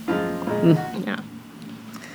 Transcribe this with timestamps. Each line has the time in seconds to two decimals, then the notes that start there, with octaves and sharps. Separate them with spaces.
0.08 F#2 F3 G#3 F4
0.47 A#2 G#3
0.76 F#4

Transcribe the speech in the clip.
Hmm. Yeah.